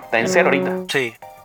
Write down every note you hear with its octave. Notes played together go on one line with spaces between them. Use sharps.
F#3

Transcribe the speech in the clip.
Está en cero ahorita. Sí.